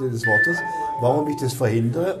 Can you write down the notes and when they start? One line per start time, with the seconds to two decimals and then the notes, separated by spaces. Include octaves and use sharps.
0.24 A6
0.58 A5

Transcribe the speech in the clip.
Sinne des Wortes, warum ich das verhindere.